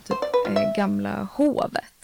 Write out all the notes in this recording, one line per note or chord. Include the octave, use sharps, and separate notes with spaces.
C5
D5
B4
F4
E5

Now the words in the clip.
typ eh, gamla hovet